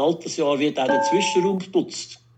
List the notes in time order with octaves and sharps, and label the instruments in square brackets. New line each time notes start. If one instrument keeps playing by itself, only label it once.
[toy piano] D4 C#5 [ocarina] A5